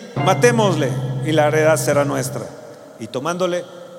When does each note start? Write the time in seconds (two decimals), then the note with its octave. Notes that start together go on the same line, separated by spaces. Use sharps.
0.16 C2 D3 F5